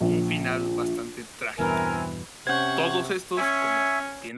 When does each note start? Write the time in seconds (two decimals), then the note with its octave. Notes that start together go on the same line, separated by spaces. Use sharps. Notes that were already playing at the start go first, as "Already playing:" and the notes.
0.01 A#1
1.59 E2 G2 B2 E3 C4 A#4 E5 G#5
2.47 C3 C#4 C5 F#5 C#6 G6 G#6
3.37 C#4 E5 G#5 C#6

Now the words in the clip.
un final bastante trágico. Todos estos, como bien